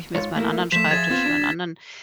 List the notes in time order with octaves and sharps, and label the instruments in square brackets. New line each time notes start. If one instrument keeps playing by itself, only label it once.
[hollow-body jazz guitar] G#2 F4 C#5
A3 A#3 E4
[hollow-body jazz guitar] F3 A3 [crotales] B6 E7
[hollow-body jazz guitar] F3 G#4 E5 [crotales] G#6 A6
[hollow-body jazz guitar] B3 C4 F4
D4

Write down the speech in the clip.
ich mir jetzt mal einen anderen Schreibtisch oder einen anderen